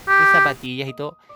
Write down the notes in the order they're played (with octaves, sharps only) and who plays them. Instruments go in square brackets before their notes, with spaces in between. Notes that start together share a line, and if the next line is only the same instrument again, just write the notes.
[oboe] G4